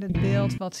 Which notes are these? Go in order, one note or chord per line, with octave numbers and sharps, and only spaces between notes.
F#3
B1 A#2 E3
D3